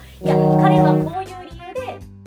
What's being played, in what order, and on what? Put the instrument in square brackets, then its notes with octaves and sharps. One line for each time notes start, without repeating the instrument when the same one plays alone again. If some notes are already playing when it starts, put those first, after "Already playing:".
[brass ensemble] D#3 F#3